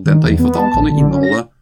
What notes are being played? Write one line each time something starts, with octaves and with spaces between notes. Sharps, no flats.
D#3
E2
B3
A5
A1
D3
C#4
A#6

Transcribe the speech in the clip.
Og den tariffavtalen kan jo inneholde